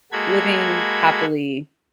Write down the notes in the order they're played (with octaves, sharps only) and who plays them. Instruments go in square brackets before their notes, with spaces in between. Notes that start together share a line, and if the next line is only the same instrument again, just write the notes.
[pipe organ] G#3 A#3 F#4 A4 B5 G#6